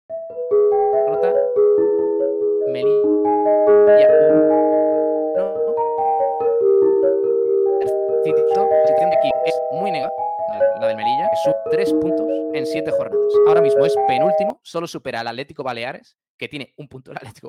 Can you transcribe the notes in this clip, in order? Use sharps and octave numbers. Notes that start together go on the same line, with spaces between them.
E5
B4
G#4
G5
E5
B4
C#5
G#4
E4
E4
C#5
G#4
D#5
G#4
D#4
G#5
D#5
G#4
D#5
A#4
D#4
G#5
D#5
A#4
G5
C#5
A#4
A#5
G5
C#5
A#4
G4
E4
C#5
A#4
G4
G5
D#5
A#4
A#4
G5
D#5
G5
E5
B4
B4
G5
E5
G#5
E5
C#5
C#5
G#5
E5
C#5
A#4
D#4
E5
C#5
A#4
E5
C#5
G#4
G#4
E5
C#5
G5
D#5